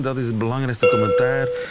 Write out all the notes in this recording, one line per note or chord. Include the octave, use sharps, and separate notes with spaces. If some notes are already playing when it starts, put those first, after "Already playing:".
B4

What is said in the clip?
Dat is het belangrijkste commentaar.